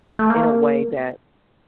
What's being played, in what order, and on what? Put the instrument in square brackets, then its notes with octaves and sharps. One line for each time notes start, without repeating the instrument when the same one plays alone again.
[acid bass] A3
A#3